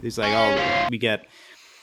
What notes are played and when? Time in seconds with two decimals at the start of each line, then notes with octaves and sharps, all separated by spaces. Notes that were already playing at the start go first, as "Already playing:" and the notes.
0.23 C#4
0.57 G#2 F4